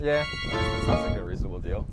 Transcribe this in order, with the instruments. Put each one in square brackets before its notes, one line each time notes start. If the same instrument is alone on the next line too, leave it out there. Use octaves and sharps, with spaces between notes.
[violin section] C#6 F6 B6
[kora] A2 F4 A4
[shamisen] A#3 C#4 D#5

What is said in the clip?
Yeah, Nice. That sounds like a reasonable deal.